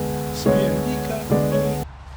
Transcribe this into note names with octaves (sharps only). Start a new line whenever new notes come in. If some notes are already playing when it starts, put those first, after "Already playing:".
Already playing: D3 G#3 B3
D3 G#3 B3 C#5
D3 G#3 B3 D5
C#5